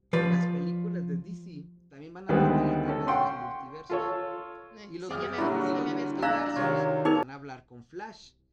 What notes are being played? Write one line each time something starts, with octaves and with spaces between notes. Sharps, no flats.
F3 B4 D5
D2 D#3 G3 G#3 B3 C4
C#4 A4
F#5 G5 C6 C#6
F4 A4 C#5
F#1 G#4 D5 F6
A#2 D3 F#3 G3 E4 F#4
D4 D5 F5 A#5 E6 F#6 A#6
C3 D#3 F#3 F4 C#5
D#4 G#4 A#4 G#6 F7